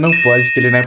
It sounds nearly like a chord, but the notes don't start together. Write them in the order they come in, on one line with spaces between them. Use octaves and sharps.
E7 D#7 A#6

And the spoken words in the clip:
não pode, que ele não ia